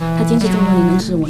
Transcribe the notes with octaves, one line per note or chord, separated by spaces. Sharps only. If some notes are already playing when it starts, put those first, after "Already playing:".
Already playing: E3
G3
F#3